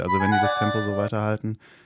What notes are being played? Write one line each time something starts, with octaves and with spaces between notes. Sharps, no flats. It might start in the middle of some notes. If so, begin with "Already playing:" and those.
B5
G#5
F#5
D5